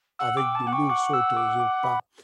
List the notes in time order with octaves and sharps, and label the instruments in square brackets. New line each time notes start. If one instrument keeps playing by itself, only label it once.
[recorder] F#5 [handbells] E6
[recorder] G5 [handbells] D6
[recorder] A5 [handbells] D6
[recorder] F#5
[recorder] G5 [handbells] C#6
[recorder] F#5 [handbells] D6
[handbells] E6
D6
D6
B5